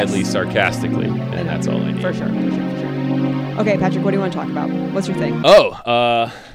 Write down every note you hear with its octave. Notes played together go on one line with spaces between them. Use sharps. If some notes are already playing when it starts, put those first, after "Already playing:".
Already playing: A#2 F#3 C4 D#4
C3 F#3 A3
C#3 F#3 C4 D#4
D#3 F#3 C4
D#3 A#3 F4 A#4